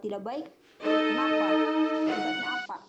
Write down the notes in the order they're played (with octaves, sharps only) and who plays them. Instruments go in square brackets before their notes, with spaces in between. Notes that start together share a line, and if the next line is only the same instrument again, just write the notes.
[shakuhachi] D#4 [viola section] A4 D#5
[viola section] F#5